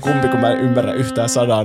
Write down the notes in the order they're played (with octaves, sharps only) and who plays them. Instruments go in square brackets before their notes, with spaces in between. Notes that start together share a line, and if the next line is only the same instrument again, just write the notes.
[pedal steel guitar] C4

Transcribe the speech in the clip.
kumpi, kun mä en ymmärrä yhtään sanaa